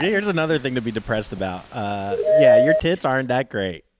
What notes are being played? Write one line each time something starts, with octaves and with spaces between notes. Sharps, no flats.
A#4
G#4
D#5